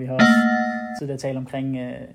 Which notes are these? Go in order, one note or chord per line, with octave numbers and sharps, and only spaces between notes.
A3 A#3 D#5 F#5 A6 A#6